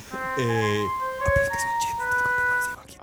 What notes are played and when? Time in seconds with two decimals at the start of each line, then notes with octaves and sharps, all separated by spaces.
0.12 C4
0.49 G#5
0.62 C6
1.00 C5
1.21 C#5
1.50 A#5
2.00 B4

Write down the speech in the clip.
Eh, ah, pero es que es un chisme, entonces bajito.